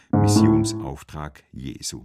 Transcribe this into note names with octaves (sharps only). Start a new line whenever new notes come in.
G#2
A2